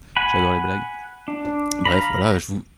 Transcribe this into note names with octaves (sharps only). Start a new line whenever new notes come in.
F#5 G#5 B5
D4
F5 A#5 B5